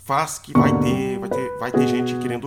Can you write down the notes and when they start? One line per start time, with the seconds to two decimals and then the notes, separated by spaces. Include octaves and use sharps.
0.55 G#1 D#2 B2 D3 A#3 C#6
0.89 G3
1.31 B4
1.74 B2 B3 F#4 G#4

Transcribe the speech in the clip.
faz que vai ter, vai ter, vai ter gente querendo